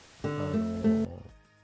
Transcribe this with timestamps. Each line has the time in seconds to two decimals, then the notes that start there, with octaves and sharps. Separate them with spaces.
0.24 D3
0.53 A3
0.84 A3